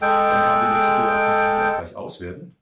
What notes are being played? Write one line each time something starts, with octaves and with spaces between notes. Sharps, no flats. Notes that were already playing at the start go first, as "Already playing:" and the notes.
G#3 A4 G5